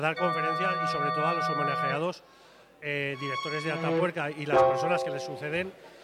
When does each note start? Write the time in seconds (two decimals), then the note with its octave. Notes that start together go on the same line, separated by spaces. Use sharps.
0.17 E3 D#5 F#5 D6 F#6
3.11 C#6
3.62 E3
4.52 F#4 C5 E5 G5 C#6 D#6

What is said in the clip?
dar conferencias y sobre todo a los homenajeados eh, directores de Atapuerca y las personas que les suceden,